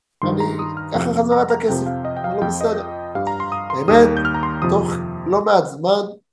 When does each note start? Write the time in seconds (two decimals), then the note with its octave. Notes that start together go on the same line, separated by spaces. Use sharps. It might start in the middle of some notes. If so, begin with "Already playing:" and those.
0.22 G2 D#3 G3 C6
0.40 A#5
0.59 D#6
0.77 F6
0.95 F2 C3 F3
1.32 A#5
1.50 A#5
1.68 F2 C3 F3 G5
1.86 F5
2.05 D#5
2.17 G5
2.24 F5
2.41 F2 F3 G5
2.61 D#5
3.15 G2 G3 F5
3.27 A#5
3.40 C6
3.52 D#6
3.70 C6
3.88 D#2 D#3 G3 D#6
4.17 G6
4.25 F6
4.34 A#5
4.43 C6
4.62 F2 C3 F3 D#6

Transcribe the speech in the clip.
ואני אקח לך חזרה את הכסף. אמר לו, בסדר. באמת, תוך לא מעט זמן,